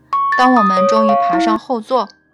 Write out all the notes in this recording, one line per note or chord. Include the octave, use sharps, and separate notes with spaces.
C#6
A6
D#6
C#5
C#6
F5
E4